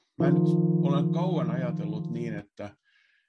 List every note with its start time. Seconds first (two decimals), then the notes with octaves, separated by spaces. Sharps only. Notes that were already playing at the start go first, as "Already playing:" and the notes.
0.20 D#3 F3